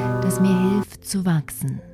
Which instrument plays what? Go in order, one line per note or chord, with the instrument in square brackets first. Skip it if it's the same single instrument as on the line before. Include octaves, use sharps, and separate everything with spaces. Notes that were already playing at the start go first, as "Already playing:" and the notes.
Already playing: [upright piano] B2 G3